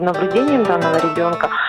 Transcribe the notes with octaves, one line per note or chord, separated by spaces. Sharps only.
G3 G4
C4
A4
E3
G3
C4 B4
D#5
A3 E5
A3
A3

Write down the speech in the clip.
наблюдением данного ребенка.